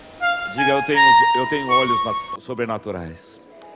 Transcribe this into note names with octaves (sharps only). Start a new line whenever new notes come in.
F5
G#5
A#5
C#6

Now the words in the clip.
Diga, eu tenho, eu tenho olhos sobrenaturais.